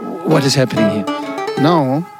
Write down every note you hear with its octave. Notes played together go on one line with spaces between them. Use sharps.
G3 C#4
D3 E4
D4
A3 C#4
G4
A4
G4